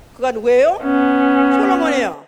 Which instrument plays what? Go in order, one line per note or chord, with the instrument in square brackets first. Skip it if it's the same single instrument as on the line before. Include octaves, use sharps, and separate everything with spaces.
[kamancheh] B3 C#4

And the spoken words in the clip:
그가 누구예요? 솔로몬이에요.